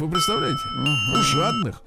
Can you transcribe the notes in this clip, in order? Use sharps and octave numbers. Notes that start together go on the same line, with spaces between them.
E6
F7
E6